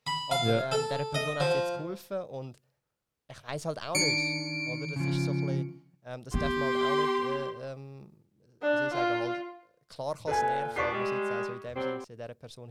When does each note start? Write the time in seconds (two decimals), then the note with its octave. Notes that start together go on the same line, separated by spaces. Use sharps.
0.07 B5
0.31 F5
0.72 A4
1.14 D#5
1.40 F3
3.95 D#3 D4 C#7 D7
4.96 C#3 F3
6.34 B3 G4 C6
8.62 D4
8.94 F4
10.27 A#2 A4 B4 G#5
10.76 F3 B3 D4 C#6 B6 C7
10.92 G3 G#3
11.76 F#3 G3 C4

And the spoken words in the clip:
Aber Ja. ähm, dieser Person hat es jetzt geholfen und ich weiß halt auch nicht, oder? Das ist so ein bisschen, ähm, das darf man halt auch nicht, äh, ähm, wie soll ich sagen, halt, klar kann es nerven, aber man sollte es auch in dem Sinne sehen, dieser Person